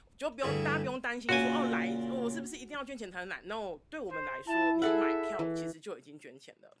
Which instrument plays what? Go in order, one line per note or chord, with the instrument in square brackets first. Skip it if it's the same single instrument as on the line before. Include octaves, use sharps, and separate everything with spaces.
[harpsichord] D2 G2 E3 G#4
[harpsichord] A#2 C#3 [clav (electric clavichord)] F#4 G#5
[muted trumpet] C5
[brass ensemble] E4 [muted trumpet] A5
[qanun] G#4 A4 F#5 [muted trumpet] E5
[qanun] E3